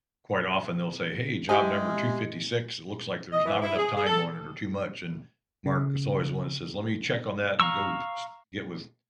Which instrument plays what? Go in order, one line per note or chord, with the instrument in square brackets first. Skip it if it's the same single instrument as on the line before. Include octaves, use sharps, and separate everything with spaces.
[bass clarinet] G#3 [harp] E4 G4 D#5 [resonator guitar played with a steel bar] G#5
[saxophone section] D#5
E3
E4
G#4
G#4
A4
[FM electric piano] C#3
[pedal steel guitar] F5 A#5 C#6 E6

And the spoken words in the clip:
quite often they'll say hey job number 256 it looks like there's not enough time on it or too much and mark is always the one that says let me check on that and go get with